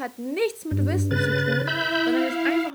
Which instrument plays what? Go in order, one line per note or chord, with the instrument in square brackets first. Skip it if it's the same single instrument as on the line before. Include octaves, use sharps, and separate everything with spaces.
[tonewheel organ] G2
C#3 B4 A6
[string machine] E4 [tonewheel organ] E5 B5 G6
[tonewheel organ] F5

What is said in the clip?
hat nichts mit Wissen zu tun, sondern ist einfach